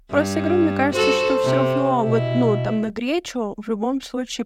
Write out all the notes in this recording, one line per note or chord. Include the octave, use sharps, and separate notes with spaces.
G2
F#4 A4 C5
C3
B2 E4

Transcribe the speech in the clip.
Просто игру, мне кажется, что все равно вот, ну, там на гречу в любом случае